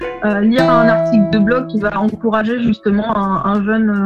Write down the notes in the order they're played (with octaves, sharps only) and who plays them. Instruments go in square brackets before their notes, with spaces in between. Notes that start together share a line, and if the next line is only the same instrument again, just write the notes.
[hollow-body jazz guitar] F4 B4 F#5
[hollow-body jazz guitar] E3 [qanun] E4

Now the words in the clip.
euh, lire un article de blog qui va encourager justement un, un jeune